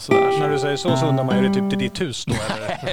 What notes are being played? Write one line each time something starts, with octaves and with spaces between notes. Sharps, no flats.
G4
C3
G3